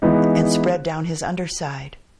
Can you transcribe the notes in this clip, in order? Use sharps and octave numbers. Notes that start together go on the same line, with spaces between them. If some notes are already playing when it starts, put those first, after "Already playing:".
E3 G#3 B3 D#4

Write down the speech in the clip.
and spread down his underside.